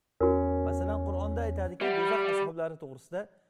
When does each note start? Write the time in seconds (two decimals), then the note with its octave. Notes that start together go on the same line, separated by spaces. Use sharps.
0.20 E2 C#4 F#4 A#4
1.81 G3 E5 F#5